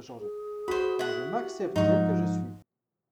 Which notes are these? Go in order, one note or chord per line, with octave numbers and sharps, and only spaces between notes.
G#4
F#4 C5 B5
E4 F#5
G4
G#2 F3 D#4 C#6